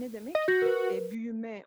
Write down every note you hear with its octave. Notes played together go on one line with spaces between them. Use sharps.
D#5
F#4 G6 A#6
A#4 B4